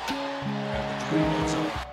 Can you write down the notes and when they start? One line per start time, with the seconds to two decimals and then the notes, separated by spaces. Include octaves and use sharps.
0.10 C#4
0.42 C#3 G#3
1.10 D#3 E3 D#4 E4 G#4